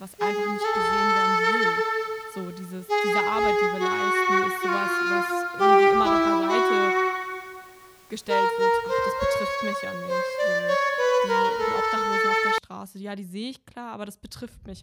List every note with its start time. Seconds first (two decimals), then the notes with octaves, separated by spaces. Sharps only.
0.19 G#4
0.59 G#4
0.64 A4
2.89 G#4
3.34 G#4
3.79 F#4
4.61 F#4
4.68 F4
5.59 G4
6.04 E4
6.48 F#4
8.28 A#4
8.58 A#4
8.88 C5
9.18 C#5
10.08 C5
10.38 D5
10.68 C#5
10.97 B4
11.28 A#4
11.58 A4